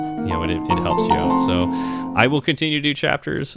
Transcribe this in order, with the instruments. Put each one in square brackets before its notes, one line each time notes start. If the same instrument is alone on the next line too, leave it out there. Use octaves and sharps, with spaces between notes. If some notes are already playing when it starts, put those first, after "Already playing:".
Already playing: [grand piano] D#3 F#5
A#3
A5 C6
D#4
F3 A#5 C#6
A5 C6
A3
F#5 A#5
C4
A5 C6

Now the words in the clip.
you know it, it helps you out. So I will continue to do chapters.